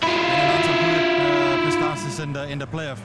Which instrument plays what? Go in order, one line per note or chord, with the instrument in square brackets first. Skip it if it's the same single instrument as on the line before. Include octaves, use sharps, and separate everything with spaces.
[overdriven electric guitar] E4 F4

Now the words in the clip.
en een aantal goede prestaties in de, in de play-off.